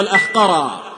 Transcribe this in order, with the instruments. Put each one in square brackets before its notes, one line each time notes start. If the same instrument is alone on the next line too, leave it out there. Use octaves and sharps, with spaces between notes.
[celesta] B6